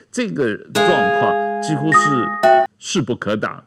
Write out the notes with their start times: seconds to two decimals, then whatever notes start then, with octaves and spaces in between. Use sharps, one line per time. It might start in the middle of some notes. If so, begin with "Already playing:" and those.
0.75 G#3 G#4 F5
1.92 D#6 A#6
2.43 F#4 E5 G5